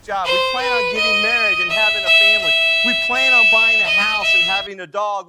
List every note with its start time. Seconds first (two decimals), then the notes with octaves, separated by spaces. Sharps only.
0.25 C5
0.61 B4
0.97 D#5
1.70 E5
2.05 E5
2.41 E5
3.15 E5
3.86 D#5
4.22 E5